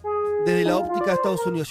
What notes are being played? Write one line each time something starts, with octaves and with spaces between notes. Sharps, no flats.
G#4
D#4
F4
F4
D5
C5
A#4
A#4